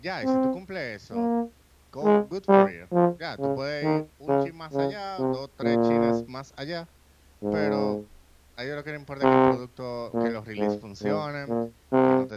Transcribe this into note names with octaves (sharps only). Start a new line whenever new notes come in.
C4
A#3
G#3
G3
F3
C#3
D#3
C#3
C#3
C3
A#2
G#2
C3
A#2
G#2
G#2
A#2
C3